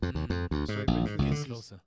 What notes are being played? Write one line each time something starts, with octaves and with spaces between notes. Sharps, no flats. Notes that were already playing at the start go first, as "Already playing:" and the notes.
F2
D#2
F2
D2
G#2
A#1
G#2
C#2
D3